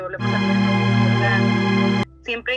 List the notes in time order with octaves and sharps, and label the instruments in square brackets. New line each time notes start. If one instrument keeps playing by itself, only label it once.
[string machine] A#2 G3 G#5 C6